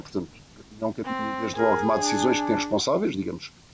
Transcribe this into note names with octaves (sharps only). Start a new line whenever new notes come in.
C4
G#4 A#4
D4